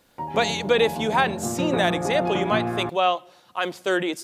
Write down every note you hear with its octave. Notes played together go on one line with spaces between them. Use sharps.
D#2 A#5
G#5
F1 F5
F1 G#5
F1
F5
D#2 G#5
D#2
F1
F1
A#2
F3
A#1
F3
A#1 G#5
F5
F3
G#5
A#1
A#2